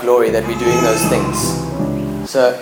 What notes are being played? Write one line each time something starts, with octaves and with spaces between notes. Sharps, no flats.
G4
C#2 F#4
F4
C3 E3
E4
C#2 D#4
C3 E3
C#4
C#2 D4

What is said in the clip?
glory that we're doing those things. So